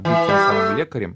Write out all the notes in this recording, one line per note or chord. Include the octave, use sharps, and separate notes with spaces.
E3
G3
A3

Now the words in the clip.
быть тем самым лекарем,